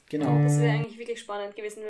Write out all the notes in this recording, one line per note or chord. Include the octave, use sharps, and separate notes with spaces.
D3